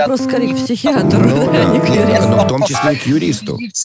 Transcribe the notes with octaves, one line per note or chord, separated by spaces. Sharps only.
C4
D3 F3 G3 E4
D#3 F3 E4 A4 B4 D#5
G2 A4 D5 E5
F5 G5 G#5 C#6 D6 E6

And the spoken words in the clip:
вопрос скорее к психиатру, ну, да, не к юристу. Но в том числе к юристу.